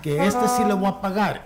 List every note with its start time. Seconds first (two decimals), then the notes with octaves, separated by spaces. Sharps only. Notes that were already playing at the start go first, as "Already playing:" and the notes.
0.18 C#4
0.25 G#4
0.33 B3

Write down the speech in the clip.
que este sí le voy a pagar